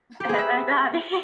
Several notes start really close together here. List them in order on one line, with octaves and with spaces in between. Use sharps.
G4 C5 G#4 B4 E5